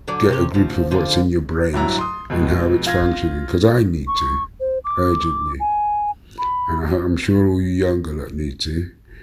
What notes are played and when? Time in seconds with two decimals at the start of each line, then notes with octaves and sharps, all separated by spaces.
0.08 D3 F#3 D5
0.29 C3 C#4 G4
0.54 D2 C3 F3
0.91 F2 D3 F3
1.73 D1 G2 F#3 E4 A#5
1.99 C6 D#6
2.30 F2 B2 G#3
2.86 F4 G#6 A#6
4.07 C#6
4.60 C5
4.84 D6
5.60 G#5
6.38 B5